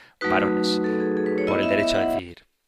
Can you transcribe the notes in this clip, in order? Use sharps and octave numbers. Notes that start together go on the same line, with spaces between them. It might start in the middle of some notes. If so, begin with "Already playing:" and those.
F#3 A3 D#4 F#4 B4
A4
G#4
G#4
B4
C#5
B3 E4 D#5
E5
E5
F#5